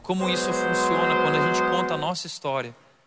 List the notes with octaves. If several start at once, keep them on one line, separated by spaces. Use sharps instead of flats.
F#3 G#3 B3 C5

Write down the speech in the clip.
Como isso funciona quando a gente conta a nossa história,